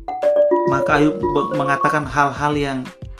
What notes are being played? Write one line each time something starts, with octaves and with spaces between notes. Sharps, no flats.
F#5
D5
D5
F4
F4
C#5
A#4
A#4
F4
C#6
C5
C#6
C#6